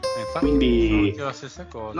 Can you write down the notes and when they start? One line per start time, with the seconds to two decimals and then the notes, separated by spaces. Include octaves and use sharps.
0.03 C5
0.44 A1 A4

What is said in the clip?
Eh, infatti, Quindi, sono la stessa cosa.